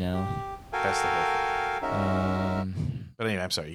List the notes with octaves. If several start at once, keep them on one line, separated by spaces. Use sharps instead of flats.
G4
F#4 A4 A#4 F5 G5 G#5
G#3 C#4 D#4 F#4 A#4 E5